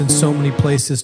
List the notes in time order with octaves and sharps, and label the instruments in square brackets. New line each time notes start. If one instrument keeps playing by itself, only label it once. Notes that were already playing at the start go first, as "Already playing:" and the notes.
Already playing: [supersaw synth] F2 E3 A#3 C#4
[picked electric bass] D3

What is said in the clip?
in so many places